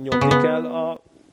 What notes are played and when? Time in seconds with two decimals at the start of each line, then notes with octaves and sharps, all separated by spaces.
0.12 B3
0.21 C#3
0.31 B3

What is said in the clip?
nyomni kell a